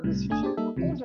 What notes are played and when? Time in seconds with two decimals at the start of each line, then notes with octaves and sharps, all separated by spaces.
0.04 C2 A2 C3 G3
0.29 G1 A3 D4 G#5 D#6
0.43 D4 G4 G#4 C5 D5
0.57 G3 A#3 D#4 A4 E5
0.77 C#2 C3 E3 F3